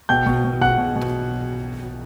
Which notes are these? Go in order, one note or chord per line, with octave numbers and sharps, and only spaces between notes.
B2 G5 G6
B2
B2
B2 F#5 F#6
B2
B2